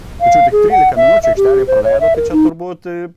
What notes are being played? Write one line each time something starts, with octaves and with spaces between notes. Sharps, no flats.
F5
G#4
F#5
E5
E5
G4
C5
C#5
E5
A#4
D#4